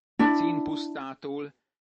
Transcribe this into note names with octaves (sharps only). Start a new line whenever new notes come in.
D4 E4